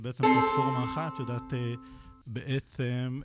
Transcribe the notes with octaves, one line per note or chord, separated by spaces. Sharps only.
C4 A4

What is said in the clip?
בעצם פלטפורמה אחת שיודעת אה, בעצם